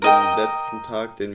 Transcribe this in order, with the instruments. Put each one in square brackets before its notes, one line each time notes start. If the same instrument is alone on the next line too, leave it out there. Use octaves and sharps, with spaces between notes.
[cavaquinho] A#4 D#5 G5